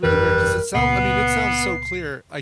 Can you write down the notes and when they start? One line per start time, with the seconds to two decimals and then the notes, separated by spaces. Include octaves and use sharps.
0.03 G1 F2 E3 G3 A#4 B4
0.75 C#2 A#2 B3 C7